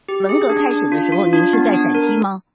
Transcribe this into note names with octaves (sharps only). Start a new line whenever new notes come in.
G4
G#4
D4
D4
F4
F4
D4
B3
D4
A#4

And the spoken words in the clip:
文革开始的时候，您是在陕西吗？